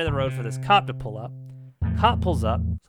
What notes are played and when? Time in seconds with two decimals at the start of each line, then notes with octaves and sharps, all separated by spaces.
0.07 D1
0.27 C3
1.81 E2 A2 F3 A3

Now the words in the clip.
of the road for this cop to pull up. Cop pulls up. It's